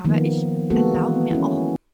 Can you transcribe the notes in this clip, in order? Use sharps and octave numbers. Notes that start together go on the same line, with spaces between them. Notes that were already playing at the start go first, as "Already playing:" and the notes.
D#3 F3 A#3 B3
G#3 A#3 B3 F#4 A4
E3
C#4 E4